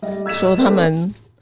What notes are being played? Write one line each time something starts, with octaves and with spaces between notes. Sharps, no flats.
G3 D#5
E6 G#6 B6 E7
A3 A#3 C4 D4 B4 C5